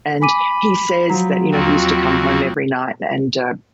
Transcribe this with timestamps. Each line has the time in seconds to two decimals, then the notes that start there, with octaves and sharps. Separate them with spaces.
0.22 G#5 B5 D6 D#7
1.10 F3 F#3 A#5
1.51 D#2 C4 F4 F#4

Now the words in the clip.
And he says that, you know, he used to come home every night and uh,